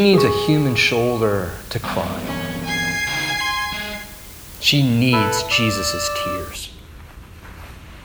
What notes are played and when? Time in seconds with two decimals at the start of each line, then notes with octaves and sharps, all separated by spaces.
0.13 G#4 C#6
1.84 E2 G2
2.25 C#4
2.65 G#5 G#6 C7
3.07 C#2 D#3
3.41 C6
3.73 G#3
5.13 E4 A4 B4
5.51 D5 E6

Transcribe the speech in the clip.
needs a human shoulder to cry on. She needs Jesus' tears.